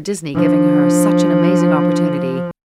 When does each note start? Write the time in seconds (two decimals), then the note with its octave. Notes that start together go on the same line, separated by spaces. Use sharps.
0.35 F3 D4